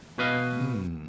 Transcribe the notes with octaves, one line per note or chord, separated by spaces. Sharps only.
B2 B4 D#5 F5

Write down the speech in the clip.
嗯。